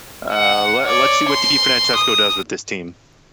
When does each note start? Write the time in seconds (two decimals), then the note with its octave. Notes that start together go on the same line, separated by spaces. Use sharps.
0.32 F#5
0.84 C#5 D5
1.29 C6
1.96 D#6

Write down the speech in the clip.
uh, let, us see what Di Francesco does with this team.